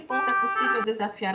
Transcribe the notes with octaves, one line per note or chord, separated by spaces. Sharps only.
G4
A4
G4